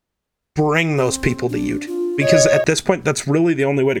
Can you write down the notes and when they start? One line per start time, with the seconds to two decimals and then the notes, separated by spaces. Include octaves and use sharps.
0.97 C4
1.49 D4
1.87 F4
2.21 C#5 D#5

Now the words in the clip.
bring those people to YouTube because at this point, that's really the only way to